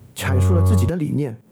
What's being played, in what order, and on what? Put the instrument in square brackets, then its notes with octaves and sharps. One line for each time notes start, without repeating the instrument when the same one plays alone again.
[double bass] F#2